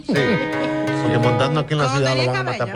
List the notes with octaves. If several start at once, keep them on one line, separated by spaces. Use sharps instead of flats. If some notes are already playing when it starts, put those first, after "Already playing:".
G#3 B3 D#4
C#3
C#3
B3